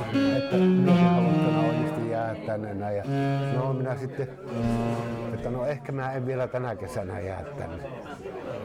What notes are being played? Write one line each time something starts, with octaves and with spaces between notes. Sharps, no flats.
C#4
F#3
F3
D#3
C#3
A#2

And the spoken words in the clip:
Että mietin, haluatko oikeasti jäädä tänne näin. Ja no minä sitten, että no ehkä mä en vielä tänä kesänä jää tänne.